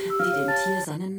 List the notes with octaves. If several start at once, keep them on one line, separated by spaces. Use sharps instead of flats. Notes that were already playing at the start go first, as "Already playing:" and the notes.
Already playing: G4
E6
F5 F6
C#5
A5 A6